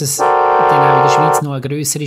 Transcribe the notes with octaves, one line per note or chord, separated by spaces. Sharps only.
F#4 A4 A#4 C5 D5 G5